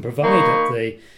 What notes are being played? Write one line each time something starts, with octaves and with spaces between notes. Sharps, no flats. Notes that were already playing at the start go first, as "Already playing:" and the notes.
A#3 D#4 B5 C#6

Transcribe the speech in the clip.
provide at the